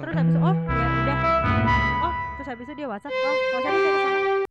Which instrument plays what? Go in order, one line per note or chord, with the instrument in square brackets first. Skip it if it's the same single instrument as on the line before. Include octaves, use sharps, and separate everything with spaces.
[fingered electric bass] E3
[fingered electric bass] C2 [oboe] E4
[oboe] E5
[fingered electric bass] F#2 A2 A#3 [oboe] B3
[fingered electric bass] C#2 [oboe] B5
[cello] C5
G4